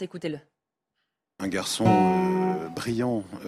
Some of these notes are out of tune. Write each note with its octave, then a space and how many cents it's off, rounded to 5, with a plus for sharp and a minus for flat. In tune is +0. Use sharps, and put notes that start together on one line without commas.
F#3 +5